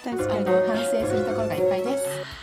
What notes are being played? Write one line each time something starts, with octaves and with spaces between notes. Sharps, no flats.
F#4
G#2 F4
F#3 D#4
C#4 F4
G#2 F4
F#4
F4
G#2
F#3
C#4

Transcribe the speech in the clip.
あの反省するところがいっぱいです